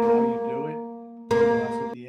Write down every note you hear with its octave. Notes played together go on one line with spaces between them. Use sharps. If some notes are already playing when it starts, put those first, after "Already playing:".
Already playing: A#3
A#3